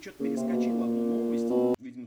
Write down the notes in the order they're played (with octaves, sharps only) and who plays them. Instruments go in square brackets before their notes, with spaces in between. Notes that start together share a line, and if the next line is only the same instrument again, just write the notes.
[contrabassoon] C#3 [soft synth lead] A#3
[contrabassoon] C3
C3
B2
A#2
[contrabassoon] B2 [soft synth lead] C4